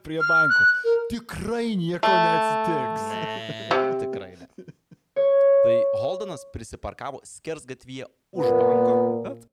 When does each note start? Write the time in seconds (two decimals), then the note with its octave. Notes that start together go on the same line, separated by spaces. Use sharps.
0.21 F6
0.49 F#6
0.84 A#4
2.03 A3
3.71 C3
5.16 C#5
8.37 A#2 B3